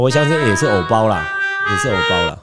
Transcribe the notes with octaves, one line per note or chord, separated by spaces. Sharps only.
D#4
D#4
E4
F#4
G4
G4
G#4
A#4